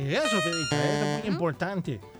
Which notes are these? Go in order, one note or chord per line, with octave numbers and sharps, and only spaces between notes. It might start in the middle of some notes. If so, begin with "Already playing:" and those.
D#5
F6
D3